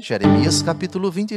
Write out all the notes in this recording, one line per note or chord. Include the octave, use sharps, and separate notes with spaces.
G2 D3 G3 D4 A4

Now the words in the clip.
Jeremias capítulo 20,